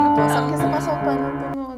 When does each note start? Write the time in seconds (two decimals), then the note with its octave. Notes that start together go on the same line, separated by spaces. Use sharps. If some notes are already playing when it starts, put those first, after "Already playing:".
Already playing: G2 D4
0.18 D3
0.59 C#2
1.01 C#3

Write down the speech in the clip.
muito bom. Só porque você passou o pano, tô no,